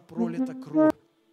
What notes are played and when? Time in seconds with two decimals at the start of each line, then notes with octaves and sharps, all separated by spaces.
0.17 A#3
0.37 C4
0.74 D#4